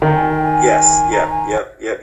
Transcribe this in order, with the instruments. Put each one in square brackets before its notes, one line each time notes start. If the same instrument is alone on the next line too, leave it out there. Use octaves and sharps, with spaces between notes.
[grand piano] D#3 [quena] A#5
[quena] G#5
G5
G#5
A#5
G#5